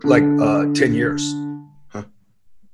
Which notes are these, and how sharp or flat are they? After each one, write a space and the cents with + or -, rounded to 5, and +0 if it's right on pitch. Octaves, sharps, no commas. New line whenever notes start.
D3 -15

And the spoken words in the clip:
like uh, ten years, huh.